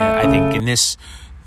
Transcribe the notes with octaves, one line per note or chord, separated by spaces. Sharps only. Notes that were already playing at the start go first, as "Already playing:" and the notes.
Already playing: A3 A4
C#3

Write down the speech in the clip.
I think in this